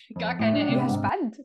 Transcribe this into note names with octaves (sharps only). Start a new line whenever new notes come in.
F2
A2
D4
C3
G#2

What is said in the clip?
gar keine Hemmung. Ja, spannend.